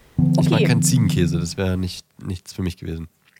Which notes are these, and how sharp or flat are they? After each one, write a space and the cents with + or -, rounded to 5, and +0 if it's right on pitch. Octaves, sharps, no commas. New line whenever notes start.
D3 +0 F3 -35 B3 +35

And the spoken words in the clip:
Okay. Ich mag keinen Ziegenkäse, das wäre nicht, nichts für mich gewesen.